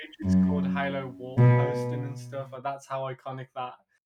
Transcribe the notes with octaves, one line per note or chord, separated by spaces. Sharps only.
F#2
B2